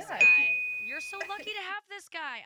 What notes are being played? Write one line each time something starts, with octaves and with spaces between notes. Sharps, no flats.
D#7